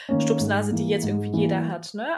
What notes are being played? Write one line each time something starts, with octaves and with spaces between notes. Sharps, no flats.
D#3 A#3 C#4
G#2
E3 A#3
G#2
E3 A#3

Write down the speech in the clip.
Stupsnase, die jetzt irgendwie jeder hat, ne?